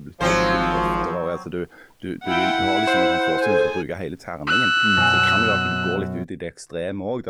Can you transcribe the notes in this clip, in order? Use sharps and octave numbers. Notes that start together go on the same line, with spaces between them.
G#1 F3 F#3 C4 C5
E4 F4 F#5 G5
E4
C5
G#4 A4 G#5
E6 F#6
F#2 B2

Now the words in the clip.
blitt brukt litt oftere. og altså, du, du, du, du har liksom en sånn forestilling du skal bruke hele terningen. Så det kan jo være at du går litt ut i det ekstreme òg.